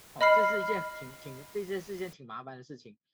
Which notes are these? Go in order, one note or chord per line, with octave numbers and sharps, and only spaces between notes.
D#5 B5 F6 C7